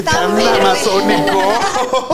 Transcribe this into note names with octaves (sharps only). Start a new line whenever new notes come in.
B4
F4 G#4
C5
G4 B4
B3 D4
C4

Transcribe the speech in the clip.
tan, Tan verde. amazónico.